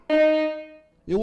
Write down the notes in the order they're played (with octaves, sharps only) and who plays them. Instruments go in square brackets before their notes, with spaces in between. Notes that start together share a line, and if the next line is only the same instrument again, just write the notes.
[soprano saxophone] D#4